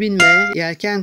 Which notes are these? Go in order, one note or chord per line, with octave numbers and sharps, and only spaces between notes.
F5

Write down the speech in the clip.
binme, yelken